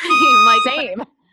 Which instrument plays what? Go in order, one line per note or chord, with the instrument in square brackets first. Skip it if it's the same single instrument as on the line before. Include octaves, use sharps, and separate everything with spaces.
[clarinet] D#6